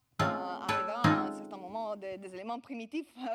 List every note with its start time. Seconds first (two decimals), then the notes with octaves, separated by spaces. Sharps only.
0.19 G#3 A3 C4 C#4 F4
0.68 A4 B4 C#5 G5 A5
1.04 G#3 C4 C#4 D#4 F4 A4